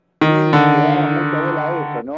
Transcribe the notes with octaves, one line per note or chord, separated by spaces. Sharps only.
D#3
D3